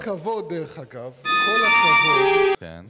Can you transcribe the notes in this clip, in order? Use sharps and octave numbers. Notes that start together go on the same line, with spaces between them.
D#6 A6
A#5 D6
G4 G#4